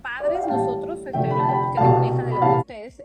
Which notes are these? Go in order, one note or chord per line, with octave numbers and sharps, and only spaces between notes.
D5
E5
F5
G5
A1 A2 G3 F5 A5
F1 F2 D3 A3 E5 G5
B5
A5
G5 B5
C2 B2 A3 F5 A5
B5
C3 E3 F5 A5